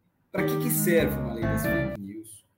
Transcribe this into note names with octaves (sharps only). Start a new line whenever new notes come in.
D#3 G4
G#3
C#2
G#1 C3 A3
C2 C#3 E3 D5